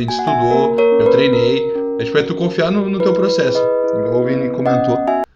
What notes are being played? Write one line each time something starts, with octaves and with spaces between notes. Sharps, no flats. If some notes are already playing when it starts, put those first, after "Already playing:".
Already playing: A#3
F#4 G#5
F#5
E5 G#5
A#3 A#4
A#4 C#5
C#4
B4
F#4 A#4
C#4
F#4
F#4
E4 B4
B4
G#4
B4 D#5
E4
B3
C#4 D#5 F#5
F#4 E5 G#5